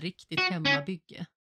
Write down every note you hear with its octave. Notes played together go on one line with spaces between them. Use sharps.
F#4
C#4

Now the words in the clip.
riktigt hemmabygge.